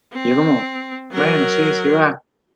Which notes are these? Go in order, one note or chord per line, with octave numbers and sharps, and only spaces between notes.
C4
F#3 A#4